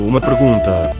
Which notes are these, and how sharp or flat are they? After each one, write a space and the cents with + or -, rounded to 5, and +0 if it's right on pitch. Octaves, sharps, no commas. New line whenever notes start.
F#4 -45 E5 +0